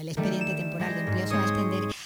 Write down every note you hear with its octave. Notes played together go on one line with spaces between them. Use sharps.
D#3 G3 A3
E7
G3 G#3 A#6
G#2
G#3 C4 C#5 D#6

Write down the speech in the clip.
El expediente temporal de empleo se va a extender